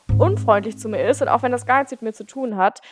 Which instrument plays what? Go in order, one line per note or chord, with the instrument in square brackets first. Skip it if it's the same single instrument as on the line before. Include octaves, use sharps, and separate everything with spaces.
[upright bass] G#2 C4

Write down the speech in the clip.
unfreundlich zu mir ist und auch wenn das gar nichts mit mir zu tun hat,